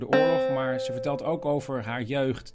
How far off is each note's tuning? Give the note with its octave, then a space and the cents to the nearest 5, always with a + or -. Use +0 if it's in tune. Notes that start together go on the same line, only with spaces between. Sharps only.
C4 +0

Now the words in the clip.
de oorlog, maar ze vertelt ook over haar jeugd.